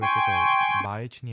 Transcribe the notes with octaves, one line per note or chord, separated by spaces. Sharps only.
G5 G#5 C6 C#6